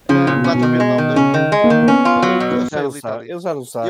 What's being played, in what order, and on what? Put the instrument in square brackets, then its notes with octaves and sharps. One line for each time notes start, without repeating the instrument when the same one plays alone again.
[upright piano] C#3 [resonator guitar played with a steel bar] F3
[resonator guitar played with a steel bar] A#2 [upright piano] C#3
[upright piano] B2
[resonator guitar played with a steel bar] C#4
[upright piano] B2
[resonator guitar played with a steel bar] D#3
G#3
D#3
[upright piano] C#3 [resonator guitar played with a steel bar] C#4
[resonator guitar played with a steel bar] D#3
G#3
[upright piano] A#3
[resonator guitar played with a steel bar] D#3
[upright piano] A#3
[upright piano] B3 [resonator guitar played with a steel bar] C#4
[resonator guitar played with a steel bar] F4
F#3
B2
[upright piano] B3